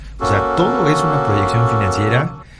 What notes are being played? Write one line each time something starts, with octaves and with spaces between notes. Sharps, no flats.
A#3 C#4 F#4 A4